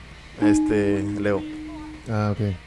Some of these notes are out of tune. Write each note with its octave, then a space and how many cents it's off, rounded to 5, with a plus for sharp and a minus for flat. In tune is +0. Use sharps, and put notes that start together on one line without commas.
D#4 -15